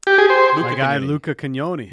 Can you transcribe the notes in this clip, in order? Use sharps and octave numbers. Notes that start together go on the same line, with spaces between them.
G4
G#4
C5